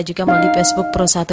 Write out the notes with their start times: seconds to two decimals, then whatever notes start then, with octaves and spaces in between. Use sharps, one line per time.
0.27 D#4 F5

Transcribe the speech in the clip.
juga melalui Facebook Pro 1